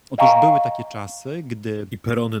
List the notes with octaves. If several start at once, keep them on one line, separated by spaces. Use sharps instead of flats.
D#5 F5 G5 G#5 A#5 C#6